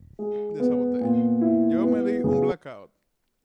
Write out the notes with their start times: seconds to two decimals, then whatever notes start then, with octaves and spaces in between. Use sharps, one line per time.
0.19 G#3
0.60 B3
1.01 A#2
1.41 E4
1.83 B3
2.24 C#3